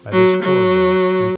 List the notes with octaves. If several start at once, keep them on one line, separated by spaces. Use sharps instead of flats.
F#3
F#3